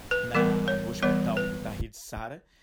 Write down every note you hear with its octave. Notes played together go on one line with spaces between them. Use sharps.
B4
E3 G3 B3 A#4
C#5
E3 G3 B3 C#5
B4